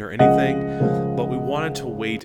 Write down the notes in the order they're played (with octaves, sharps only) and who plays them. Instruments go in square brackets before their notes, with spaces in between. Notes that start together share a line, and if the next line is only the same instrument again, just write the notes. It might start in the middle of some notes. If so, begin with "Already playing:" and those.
[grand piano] C#2 C#3 F3 G#3 D#5 F#5
C#2 C#3 F3 G#3